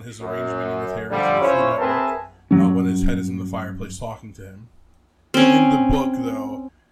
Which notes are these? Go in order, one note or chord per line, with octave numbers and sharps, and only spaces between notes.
F#2
D3 F3 G3
C#4 E4 F4 C5 C#5
C4 G#4 A#4 B4 E5 A5
G2 F#3 C#4
C4 C#4